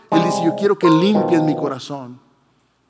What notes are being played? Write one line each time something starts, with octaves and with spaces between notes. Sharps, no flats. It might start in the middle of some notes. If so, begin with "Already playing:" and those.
C3 G3 G#3
A#4 C5
B2 D#3 F3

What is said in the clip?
él dice, yo quiero que limpies mi corazón.